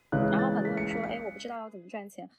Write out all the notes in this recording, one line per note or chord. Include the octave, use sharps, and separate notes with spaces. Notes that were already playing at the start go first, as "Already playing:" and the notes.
C#2 C#3 E3 F#6
A6
B6
C#7
B6
C#7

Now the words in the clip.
然后很多人说，哎，我不知道要怎么赚钱。